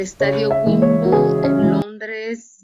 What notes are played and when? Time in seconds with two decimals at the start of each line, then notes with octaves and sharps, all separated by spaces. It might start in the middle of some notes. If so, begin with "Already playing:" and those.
0.20 C#3 C#5
0.51 E5
0.66 E3 G#3
0.82 C#5
1.05 F#4
1.12 C#3 G#4
1.44 C#4
1.59 E3 G#3